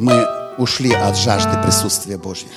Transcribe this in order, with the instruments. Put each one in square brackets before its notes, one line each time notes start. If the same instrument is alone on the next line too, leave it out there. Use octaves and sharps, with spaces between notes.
[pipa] D#5 E5
[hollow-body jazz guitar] C2 G2 [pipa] A#4 F#5
[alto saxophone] A3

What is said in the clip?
Мы Ушли от жажды присутствия Божьего.